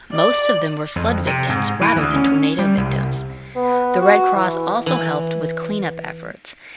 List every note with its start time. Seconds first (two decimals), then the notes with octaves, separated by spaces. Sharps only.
0.12 D5
0.96 F2
1.27 C3
1.49 G#2
1.81 E3
1.96 D2
2.16 C#4
2.59 G3
2.77 C2
3.56 B3
4.01 F#4
4.35 E3
4.86 E3